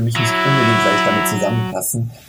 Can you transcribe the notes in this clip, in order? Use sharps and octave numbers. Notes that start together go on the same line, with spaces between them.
F#3 E4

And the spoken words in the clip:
mich nicht unbedingt gleich damit zusammenpassen.